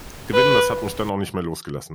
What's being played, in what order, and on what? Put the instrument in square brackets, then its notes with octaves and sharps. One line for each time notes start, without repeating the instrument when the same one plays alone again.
[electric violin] B4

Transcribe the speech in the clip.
gewinnen. Das hat mich dann auch nicht mehr losgelassen.